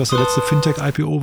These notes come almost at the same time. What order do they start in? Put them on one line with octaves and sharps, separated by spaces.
D#6 C6 B4 A5